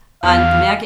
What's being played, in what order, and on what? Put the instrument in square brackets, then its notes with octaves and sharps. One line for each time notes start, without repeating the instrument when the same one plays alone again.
[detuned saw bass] E2 [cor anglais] F5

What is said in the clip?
an merke